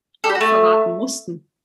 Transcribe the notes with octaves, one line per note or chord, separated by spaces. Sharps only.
A4
G4
F#4
A3